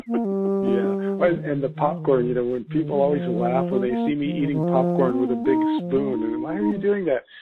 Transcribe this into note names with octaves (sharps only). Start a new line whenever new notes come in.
A#3
G3
D#3
D3
D#3
D#3
F3
D#3
D#3
D3
G3
F3
G3
A#3
F3
D#3
D#3
F3
C4
A#3
D#4
F3
G#3
D#4
D#4
D#4
G3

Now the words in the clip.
yeah, and the popcorn. You know, when people always laugh when they see me eating popcorn with a big spoon, and why are you doing that?